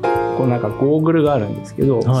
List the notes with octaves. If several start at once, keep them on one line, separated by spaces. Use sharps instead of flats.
F4 G#4 A#4 C5 G#5